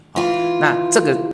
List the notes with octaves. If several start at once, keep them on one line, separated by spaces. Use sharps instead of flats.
E3 F4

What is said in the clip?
啊，那这个